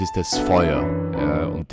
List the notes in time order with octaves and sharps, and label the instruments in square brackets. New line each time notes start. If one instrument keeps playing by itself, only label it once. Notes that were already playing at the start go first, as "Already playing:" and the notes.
Already playing: [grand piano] A5
D3 F#3 B3 E4 F#5
E5
E5
F#2 E3 D4 B4
F#2 E3 D4 B4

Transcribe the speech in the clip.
ist das Feuer ja? und